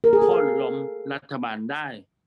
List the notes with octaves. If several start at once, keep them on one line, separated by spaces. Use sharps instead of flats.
A#4
G#4
A4
F5